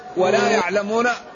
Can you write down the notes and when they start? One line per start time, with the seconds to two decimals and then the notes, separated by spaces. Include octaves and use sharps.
0.20 C3 G#3
0.46 D3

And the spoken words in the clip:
ولا يعلمون